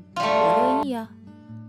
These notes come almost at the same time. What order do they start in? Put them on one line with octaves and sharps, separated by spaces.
F4 G3 A3